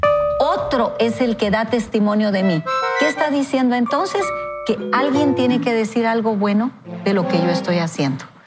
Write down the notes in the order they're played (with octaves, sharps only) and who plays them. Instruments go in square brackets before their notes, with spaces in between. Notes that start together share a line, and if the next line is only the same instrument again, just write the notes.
[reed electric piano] D5 D#6
[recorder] E5
[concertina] C5 [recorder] E6
[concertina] A#4 C5 F#5
[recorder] B6
[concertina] D4 [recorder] G5
[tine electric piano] C#5 C#6 D6
G1 D5 D6 E6 C#7
G#3 F#4 B4
D4 G4 B4 C5
G2 A#2 F4 B4 A5
E3 A#3 C#4 D4
[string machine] A2 F3
[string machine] G3 A#4 [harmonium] C4 C#4